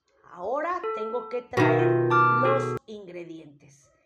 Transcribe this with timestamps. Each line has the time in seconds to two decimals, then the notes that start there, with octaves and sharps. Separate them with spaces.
0.84 A4
1.57 B2 D#3 A#4 E5
1.79 F4
2.10 A5 D6 F6
2.45 F#4 G#4 A4